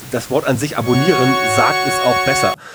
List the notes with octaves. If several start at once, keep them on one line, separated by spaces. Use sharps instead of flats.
F#4 C#5 C#6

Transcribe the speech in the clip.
das Wort an sich abonnieren sagt es auch besser.